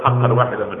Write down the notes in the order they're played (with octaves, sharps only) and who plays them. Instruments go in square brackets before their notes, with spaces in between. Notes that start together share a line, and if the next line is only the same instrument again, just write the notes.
[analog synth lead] B2